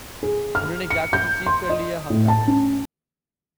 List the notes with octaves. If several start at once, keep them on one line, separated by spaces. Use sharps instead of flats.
G#4
F6
C#7
G6
C6
D#5
A2
A5
C#4